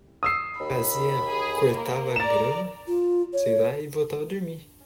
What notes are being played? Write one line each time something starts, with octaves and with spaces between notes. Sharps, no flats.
D#6 E6 C7
D#2 B5
G#4
A#3
A#4 D5 A#5 A6 E7
F4
C#5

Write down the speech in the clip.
fazia, cortava a grama, sei lá, e voltava a dormir.